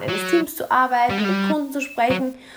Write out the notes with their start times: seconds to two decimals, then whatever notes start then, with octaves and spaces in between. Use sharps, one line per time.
0.08 F#3
1.09 G3
1.18 G#3
1.24 G3
2.11 F#3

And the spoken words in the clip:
eines Teams zu arbeiten, mit Kunden zu sprechen.